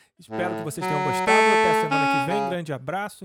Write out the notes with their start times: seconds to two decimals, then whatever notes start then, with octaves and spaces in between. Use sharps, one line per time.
0.31 A2
0.82 F#3
1.27 A3
1.91 C#4
2.29 C#3